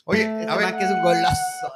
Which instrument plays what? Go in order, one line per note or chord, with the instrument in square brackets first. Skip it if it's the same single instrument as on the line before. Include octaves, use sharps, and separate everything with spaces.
[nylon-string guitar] A3
[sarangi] F#5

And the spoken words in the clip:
Oye, Este a man ver, que es un goloso.